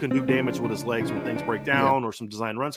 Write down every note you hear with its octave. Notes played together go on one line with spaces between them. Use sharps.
C4
C#3 F3 C4
D4
C#2 D4
C#3 F3 E4
D#4
D4
D#4
C#2 D4
C3 F3 D4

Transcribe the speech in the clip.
can do damage with his legs when things break down or some design runs.